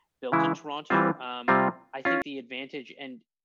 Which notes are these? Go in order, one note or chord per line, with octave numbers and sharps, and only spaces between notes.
C#3 E3 G#3 E4
E3 G3 C4 F4
C3 G3 C4 F4
C#4 F4